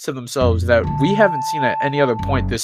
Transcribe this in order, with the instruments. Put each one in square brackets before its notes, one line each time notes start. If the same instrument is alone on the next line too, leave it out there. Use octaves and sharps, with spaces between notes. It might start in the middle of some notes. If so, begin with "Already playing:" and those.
[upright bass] F2
[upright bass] D3 F4 [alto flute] A5
[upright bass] F#1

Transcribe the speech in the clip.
to themselves that we haven't seen at any other point this